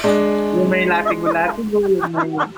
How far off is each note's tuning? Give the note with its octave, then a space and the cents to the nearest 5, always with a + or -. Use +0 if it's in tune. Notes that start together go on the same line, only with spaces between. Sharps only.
G#3 +5 D4 +10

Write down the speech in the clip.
Yung may latigo-latigo, yung may